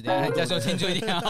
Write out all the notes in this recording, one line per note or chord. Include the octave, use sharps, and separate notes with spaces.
E4 C#5 F#5 A#5
A#4 C5
C#5